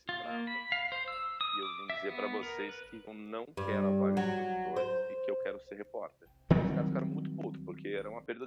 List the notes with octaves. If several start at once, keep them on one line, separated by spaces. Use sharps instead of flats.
F4
A#3
B5
F5
C5
E6
D#6
D6
E5
B3
A#4
B4
G2
F#3
C5
D#3 F#3 G3 C4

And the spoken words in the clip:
se trata, e eu vim dizer para vocês que eu não quero a vaga de produtor e que eu quero ser repórter. E os caras ficaram muito putos, porque era uma perda